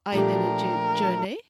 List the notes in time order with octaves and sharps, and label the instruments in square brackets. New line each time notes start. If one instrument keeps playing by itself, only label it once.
[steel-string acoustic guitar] A#2 F3 A3 D4 G4 [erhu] A#4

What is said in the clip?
INFJ journey.